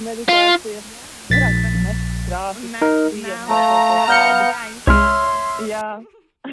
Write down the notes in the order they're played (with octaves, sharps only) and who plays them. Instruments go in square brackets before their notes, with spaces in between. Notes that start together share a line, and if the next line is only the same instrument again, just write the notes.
[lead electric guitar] F4
[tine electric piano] A#1 A6 B6
D#4 A#4
[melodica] A3 [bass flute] F5 [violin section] A#5
[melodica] B3 [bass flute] F5 [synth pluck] F6 G6 C#7
[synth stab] C2 G#3 [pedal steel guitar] C#5 E5 F6 [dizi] C6